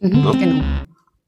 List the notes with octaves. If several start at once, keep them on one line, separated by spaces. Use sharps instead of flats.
D3
C4
C#2